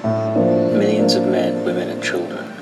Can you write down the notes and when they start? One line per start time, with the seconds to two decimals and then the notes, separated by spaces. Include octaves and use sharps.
0.04 A2
0.36 F3 A#3 D4
0.68 A2
0.99 F3 A#3 D4